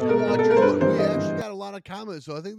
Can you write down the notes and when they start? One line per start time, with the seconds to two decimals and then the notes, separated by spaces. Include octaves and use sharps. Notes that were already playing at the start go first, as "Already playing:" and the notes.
Already playing: B2 A4
0.09 G#3 A#4
0.27 B2 A#4
0.39 A4
0.45 G#3
0.51 A#4
0.57 C5
0.62 G2 B4
0.81 E3 G3 C5
0.98 G2 D#5
1.15 E3 G3